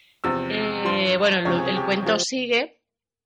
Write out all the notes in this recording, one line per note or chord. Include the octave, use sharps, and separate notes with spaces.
E2 C3 F3 E6
G2 F3 C6
C#2 C3 F3 C#5
G#4
G#4
G4
F3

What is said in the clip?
Eh, bueno, el, cuento sigue,